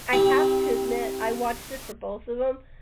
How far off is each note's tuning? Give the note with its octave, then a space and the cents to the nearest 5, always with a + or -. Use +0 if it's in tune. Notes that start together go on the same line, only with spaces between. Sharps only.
C4 +15 E4 -40 G4 +0